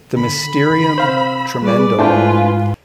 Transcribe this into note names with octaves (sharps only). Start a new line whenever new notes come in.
D3 B5
C3 C5 F5 E6
G3 G#4 B4 D5 C#6
G#2 A3 D4 E4 F4 B4 C5 G#5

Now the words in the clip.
the Mysterium Tremendum.